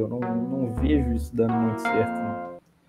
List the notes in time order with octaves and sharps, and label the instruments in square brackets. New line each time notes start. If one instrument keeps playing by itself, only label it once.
[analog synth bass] F#3 [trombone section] B3
[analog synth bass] D2
[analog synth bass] F#3 [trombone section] A#3 E4
[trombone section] F2 C5 [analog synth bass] A#3 [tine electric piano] F5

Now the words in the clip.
Eu não, não vejo isso dando muito certo, não.